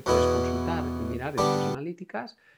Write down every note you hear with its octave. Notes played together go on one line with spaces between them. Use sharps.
E2 B2 B3 E4
D3 G3 B3 D4